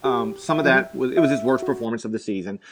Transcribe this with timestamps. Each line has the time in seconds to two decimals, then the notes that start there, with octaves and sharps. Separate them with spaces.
0.05 G4
0.49 E5
1.17 E5
1.62 F#4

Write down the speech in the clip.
Um, some of that mm-hmm. was it was his worst performance of the season.